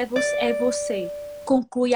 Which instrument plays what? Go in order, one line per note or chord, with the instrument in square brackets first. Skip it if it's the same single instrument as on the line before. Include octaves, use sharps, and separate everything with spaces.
[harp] D5